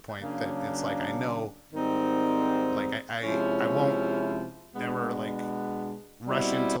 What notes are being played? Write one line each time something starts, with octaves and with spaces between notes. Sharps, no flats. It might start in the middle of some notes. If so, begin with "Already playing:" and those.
C#3 F#3 A#3 D4
G#2 D#3 G3 C4 D#4
C3 F3 G#3 C#4 E4
B2 G#3 B3 D4
B2 G3 C4 E4